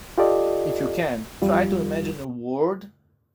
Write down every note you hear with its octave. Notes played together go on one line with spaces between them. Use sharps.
F4 G4 A4 D5 D#5
F2 G3 F4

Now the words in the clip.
if you can, try to imagine a world